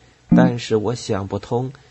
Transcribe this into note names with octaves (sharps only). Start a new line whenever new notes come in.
F3 A#3 D4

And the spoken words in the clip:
但是我想不通。